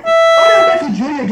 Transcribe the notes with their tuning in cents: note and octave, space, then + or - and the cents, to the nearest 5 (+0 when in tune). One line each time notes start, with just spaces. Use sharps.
E5 +5